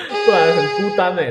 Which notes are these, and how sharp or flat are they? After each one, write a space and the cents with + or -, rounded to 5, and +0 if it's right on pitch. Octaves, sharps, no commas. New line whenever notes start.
G#4 -15